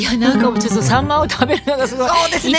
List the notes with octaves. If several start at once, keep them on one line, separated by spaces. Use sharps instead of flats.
C4
G#3
A#3
G#3
G3
C3
A#2
F2
G2
F2
G2